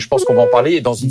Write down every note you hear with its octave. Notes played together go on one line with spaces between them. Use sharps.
G4
F#4
B4